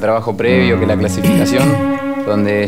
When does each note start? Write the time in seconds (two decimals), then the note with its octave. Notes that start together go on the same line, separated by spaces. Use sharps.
0.47 F#2
1.04 C#4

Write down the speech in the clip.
trabajo previo, que la clasificación, donde